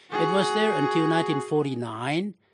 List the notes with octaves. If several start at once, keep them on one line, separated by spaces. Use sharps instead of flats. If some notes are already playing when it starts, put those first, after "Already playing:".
F#4 G#4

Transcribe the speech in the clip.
It was there until 1949